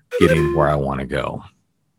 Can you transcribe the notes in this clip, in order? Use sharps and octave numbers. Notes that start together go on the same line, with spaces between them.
B4
G#4
C5
F4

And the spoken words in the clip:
getting where I want to go?